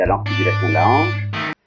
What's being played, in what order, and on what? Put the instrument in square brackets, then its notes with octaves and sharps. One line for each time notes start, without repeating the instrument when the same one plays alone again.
[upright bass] G#2
[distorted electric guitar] D4
D#3 A3